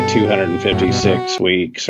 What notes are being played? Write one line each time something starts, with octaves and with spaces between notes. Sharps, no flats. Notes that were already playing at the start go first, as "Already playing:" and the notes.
Already playing: G2 B2 A4
G4
F#2 A2 F#4
G2 B2
G2 B2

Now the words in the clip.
256 weeks